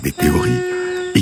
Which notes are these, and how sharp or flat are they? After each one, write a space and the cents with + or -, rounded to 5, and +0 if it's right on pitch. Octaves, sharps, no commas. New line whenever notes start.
F#4 -30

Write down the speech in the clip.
des théories et